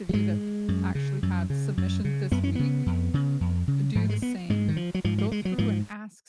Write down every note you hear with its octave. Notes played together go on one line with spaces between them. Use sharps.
F#3
G#2 G#3
F#2
C#3
F#2
C#3
F#2
C#3
F#2 B3
C#4
C#3 B3
F2
C#3
F2
C#3
G#2 F3
G#3
B3
G#2 G#3
D#3
F3
F#3
G#2 F3
F3
G#3
F#3
G#2 F3